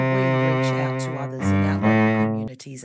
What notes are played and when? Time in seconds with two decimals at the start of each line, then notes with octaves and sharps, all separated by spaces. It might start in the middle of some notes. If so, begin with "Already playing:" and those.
Already playing: C3
1.39 G2
1.82 A2